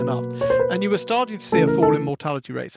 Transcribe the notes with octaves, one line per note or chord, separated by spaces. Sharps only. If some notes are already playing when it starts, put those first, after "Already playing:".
Already playing: B2 F#3 A#3 B4
C#5
C5
B4
C#3 E3 A3 A4
A#4
A4